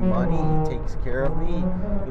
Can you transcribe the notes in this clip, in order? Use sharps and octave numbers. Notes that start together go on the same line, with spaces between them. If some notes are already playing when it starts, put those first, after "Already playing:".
F#3
F3
E3
D#3
D#3
E3
F3
F#3
G#3
G3